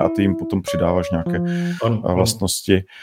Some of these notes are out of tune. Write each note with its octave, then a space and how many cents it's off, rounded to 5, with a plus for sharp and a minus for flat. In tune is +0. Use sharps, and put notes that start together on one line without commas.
E4 -5
C#5 +35
F3 -5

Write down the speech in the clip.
a ty jim potom přidáváš nějaké ano, vlastnosti.